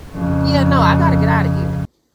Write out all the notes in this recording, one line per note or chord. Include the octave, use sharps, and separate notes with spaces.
F2 C#3